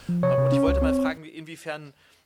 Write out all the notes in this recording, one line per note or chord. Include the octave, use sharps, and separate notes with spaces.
F3
C3 C#5
C3
C#4
C#2
C4